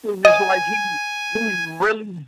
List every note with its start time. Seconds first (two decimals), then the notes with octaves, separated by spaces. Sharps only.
0.25 D#5 G#5